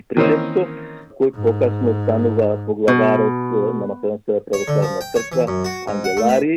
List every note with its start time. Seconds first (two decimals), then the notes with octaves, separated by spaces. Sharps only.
0.17 D#3 E3 A#3 C4 C#4 D#4
1.35 G#2
2.88 B2
4.53 C#5
4.68 D3
4.83 F3
5.01 G5
5.16 C#5
5.32 E3
5.47 F#2
5.64 F#4
5.88 G#2
6.04 F#5
6.17 A3
6.29 B4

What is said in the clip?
и Прилепско, кој покасно станува поглаварот на Македонската православна црква Ангелари